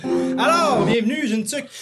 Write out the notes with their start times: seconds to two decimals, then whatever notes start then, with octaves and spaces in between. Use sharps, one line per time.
0.04 F3 C4 G4
0.38 G3
0.50 G#3
0.61 G3
0.72 D#3 F3 G3 C4 D#4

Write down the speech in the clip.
Alors, bienvenue, j'ai une tuque.